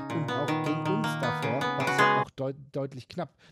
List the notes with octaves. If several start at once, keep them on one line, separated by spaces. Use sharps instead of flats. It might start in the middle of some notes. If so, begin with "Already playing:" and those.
Already playing: C#3 C#4 D#4
A#2
B3
D#3
D#3
D#3
A#3
B3
C#3
B3
C#3
F#4
G#3 B3 G#4